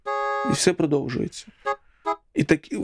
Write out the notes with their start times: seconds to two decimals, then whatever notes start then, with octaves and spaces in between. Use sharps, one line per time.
0.06 G#4 C#5
1.66 G#4 C#5
2.06 E4 G#4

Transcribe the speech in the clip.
І все продовжується. І так